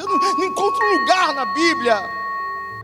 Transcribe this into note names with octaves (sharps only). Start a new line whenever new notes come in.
C#6
A#6